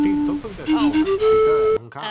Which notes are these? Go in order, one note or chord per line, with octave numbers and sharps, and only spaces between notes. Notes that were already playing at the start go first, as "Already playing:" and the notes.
Already playing: D4
D#4
D4
D#4
G4
A4